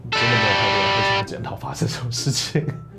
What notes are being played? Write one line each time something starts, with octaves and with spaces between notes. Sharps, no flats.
G3 A4